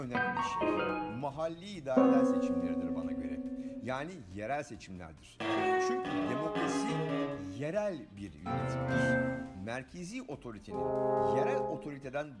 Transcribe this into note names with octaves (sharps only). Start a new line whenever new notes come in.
B3 G6
A#5 C#6
D#4 F4 G#4 C5 D#5
F#3 D#4 B4 F6
G#5
B3 C4 C#5
G#2
F#4
F#2
G#3
F2
G#4
D#3
C#3
E2 C3 A4 F5 G5
D#3 A#3 C4 A4 C5
C3 G#3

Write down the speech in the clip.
önemli şey mahalli idareler seçimleridir bana göre. Yani yerel seçimlerdir. Çünkü demokrasi yerel bir yönetimdir. Merkezi otoritenin yerel otoriteden